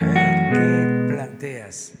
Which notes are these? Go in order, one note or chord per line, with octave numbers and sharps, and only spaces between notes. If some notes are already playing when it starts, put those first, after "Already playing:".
Already playing: F#2 E3 A3 C#4
F#4
B2 G#3 B3